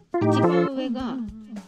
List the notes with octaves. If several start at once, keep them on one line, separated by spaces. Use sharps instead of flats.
F4
A2 D#4 G4
F3 F4 A4